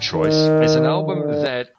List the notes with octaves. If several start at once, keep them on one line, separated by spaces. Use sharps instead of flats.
D#3
D3